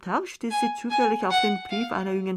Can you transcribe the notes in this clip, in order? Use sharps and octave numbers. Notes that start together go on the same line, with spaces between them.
G#5
G#5
F#5
F5